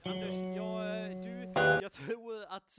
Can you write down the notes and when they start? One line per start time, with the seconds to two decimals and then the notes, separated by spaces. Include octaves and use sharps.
0.06 F#3
1.56 D#2 G4 G#4 B4 D5 F5